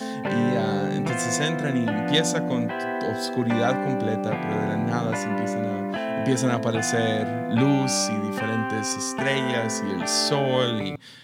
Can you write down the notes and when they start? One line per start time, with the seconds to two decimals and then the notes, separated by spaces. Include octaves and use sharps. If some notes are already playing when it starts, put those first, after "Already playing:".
Already playing: A3 C4
0.25 D3 G3 D4 G4 C5
1.06 E3 B3 F4 C5
1.88 F3 B3 D4
2.69 B3 E4 G4 C5
3.50 G3 D4 G4 C5
4.31 D3 F3 B3 E4 G4
5.13 G3 D4 F4 B4
5.94 A3 C4 E4
6.75 E3 B3 F4
7.56 G3 D4 G4
8.38 C4 G4 C5
9.18 A3 C4 G4 B4
10.00 A3 D4 G4
10.80 D3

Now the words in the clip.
Y ah, entonces entran y empieza con oscuridad completa, pero de la nada se empiezan a, empiezan a aparecer luz y diferentes estrellas y el sol y,